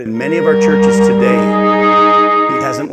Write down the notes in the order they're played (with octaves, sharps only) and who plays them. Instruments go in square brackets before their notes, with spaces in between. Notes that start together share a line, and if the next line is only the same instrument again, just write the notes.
[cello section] G3 [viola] A#4
[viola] D#4 G#4